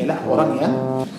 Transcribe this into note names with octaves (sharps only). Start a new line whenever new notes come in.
A2
C3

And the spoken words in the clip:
ialah orang yang